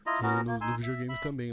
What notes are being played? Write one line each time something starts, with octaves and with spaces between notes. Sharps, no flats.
E4 F4 D#5 A#5
B3 C#4 F#4 A#4
A#3
D#4 G#5 C6 E6
E5
E5 B5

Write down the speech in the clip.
e no, no videogame também.